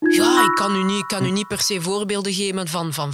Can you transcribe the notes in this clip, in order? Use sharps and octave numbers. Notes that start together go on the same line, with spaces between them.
D#4 F4 G#6
B5 C#6 E6 F#6 A#6